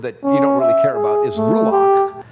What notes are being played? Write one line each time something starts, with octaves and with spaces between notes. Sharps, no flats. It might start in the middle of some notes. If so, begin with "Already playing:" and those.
C#4
E5
G#4
A3
G4